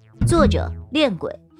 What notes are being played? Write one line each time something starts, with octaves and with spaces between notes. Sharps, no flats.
A#2
D#3
G#3
E2